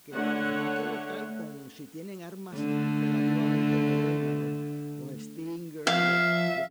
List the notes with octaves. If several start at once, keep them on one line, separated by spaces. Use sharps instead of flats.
D3 A3 C#5 F#5
D3 A3
F3 E5 F5